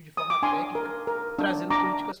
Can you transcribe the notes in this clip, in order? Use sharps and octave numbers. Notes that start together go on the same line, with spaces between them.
D#6
D6
D4 G#5 C6
A#4
A#4
D4
D4 A#5 D6